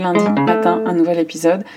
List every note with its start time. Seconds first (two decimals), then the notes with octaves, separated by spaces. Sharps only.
0.15 G#3
0.26 G#2
0.37 C#3
0.47 A3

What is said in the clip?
lundis matin, un nouvel épisode.